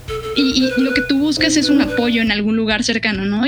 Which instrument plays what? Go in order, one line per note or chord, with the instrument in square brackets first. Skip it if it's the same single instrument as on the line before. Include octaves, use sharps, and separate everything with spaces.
[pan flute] A4
A4
A#4
C5
B4
A#4
B4
[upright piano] D#4 [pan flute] C5
[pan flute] B4
[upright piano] C#4
D4
[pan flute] B4